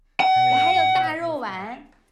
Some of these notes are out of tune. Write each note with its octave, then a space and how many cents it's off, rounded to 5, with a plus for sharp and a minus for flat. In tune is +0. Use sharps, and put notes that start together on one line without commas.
F#5 +30